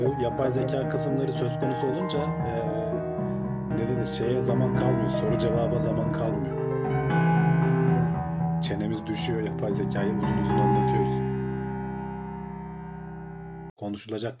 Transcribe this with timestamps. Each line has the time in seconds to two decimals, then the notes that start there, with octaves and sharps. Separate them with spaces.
0.05 D#2 G#5
0.31 D#3
0.57 D#3
0.83 D#3
1.09 D#3
1.35 D#3
1.62 D#3 G#5
1.81 A5
1.88 D#3
2.01 C6
2.14 E2
2.20 C6
2.40 E2 G#5
2.58 D#5
2.66 D#3 E5
2.92 D#3 F#4
3.18 C2
3.44 C2
3.70 D#3
3.97 D#3
4.22 C3
4.49 C2
4.75 D#3 E4
5.01 D#3
5.14 D#4
5.27 D#2
5.53 D#2 D#4
5.79 D#3
5.93 E4
6.06 D#3
6.31 C3 G#4
6.51 A4
6.58 C3
6.71 C5
6.84 C#2
6.90 F#5
7.10 E3 G#5
7.36 C#2
7.62 C3
7.88 E2
8.14 E2
8.40 E2
8.66 E2
8.93 E3
9.19 E2
9.45 C3
9.71 C2
9.97 C2
10.23 C2 A5
10.49 C3 G#5
10.75 G#5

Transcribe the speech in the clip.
bu Evet, yapay kavram- zeka kısımları söz konusu olunca eee ne denir şeye zaman kalmıyor. Soru cevaba zaman kalmıyor. Mi? Çenemiz düşüyor yapay zekayı uzun uzun anlatıyoruz. Konuşulacak